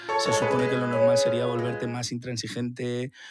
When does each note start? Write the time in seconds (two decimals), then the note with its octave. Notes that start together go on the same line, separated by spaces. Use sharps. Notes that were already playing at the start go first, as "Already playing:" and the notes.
Already playing: F4
0.09 A4 C#5
0.25 G#3 A4 C#5
0.42 G#4 B4
0.59 G#3
0.93 C#4
1.25 F4
1.59 G#3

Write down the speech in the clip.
se supone que lo normal sería volverte más intransigente